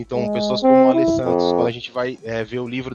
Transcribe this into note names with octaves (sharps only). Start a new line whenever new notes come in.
G#3
C4
E4
F2